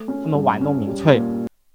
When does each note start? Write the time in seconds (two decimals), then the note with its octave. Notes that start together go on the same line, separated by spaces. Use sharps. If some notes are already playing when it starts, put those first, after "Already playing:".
Already playing: A3
0.08 C#4
0.34 G2
0.61 C#4
0.87 G3
1.13 A#2